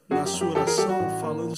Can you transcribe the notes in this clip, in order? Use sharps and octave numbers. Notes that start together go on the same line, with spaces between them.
F#2 F#4 G#4
G4
F#2
G4
E2 G4 A4
G#4 A#4
G3 G4 A4
F#4
A1
A#3